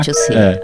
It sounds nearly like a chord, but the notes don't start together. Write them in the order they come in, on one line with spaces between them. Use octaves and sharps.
A#4 E5 D5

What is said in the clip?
B2C, É.